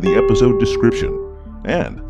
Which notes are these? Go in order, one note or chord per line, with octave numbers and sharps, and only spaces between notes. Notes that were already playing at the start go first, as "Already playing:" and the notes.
G4